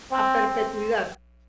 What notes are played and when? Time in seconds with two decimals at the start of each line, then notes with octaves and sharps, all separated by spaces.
0.11 C4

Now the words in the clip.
a perpetuidad